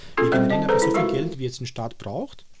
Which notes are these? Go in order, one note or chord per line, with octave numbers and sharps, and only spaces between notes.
C#4 F4 G#4 A4
G3 C4 C5 E5
D#5 A5
G#4 A4 B4 C5 A#5
E4
G#3 F4 F#4 A#4 E5 F5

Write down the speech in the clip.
wir generieren einfach so viel Geld, wie jetzt ein Staat braucht,